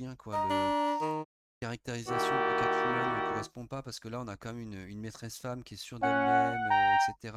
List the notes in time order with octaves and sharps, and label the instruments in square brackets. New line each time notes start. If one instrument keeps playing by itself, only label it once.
[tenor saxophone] D#5 [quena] A#5
[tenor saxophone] D4
D#3
[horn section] D#3 A#3 E4 F#4 G4 D5
[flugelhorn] C#4 [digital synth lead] F#5
[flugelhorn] G5 [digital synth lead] A#5